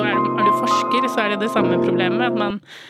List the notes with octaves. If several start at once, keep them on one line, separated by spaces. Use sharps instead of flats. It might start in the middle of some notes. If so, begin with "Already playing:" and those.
Already playing: C3 F3 A#3 D#4 D#6
C6
C6
D#6
C3 F3 A#3 D#4